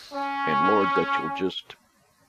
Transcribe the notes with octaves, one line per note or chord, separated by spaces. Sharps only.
C#4